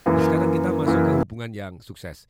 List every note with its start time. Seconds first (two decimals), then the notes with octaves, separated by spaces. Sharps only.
0.06 F#2 E3 A#3 E4
0.87 F#2 E3 A#3 E4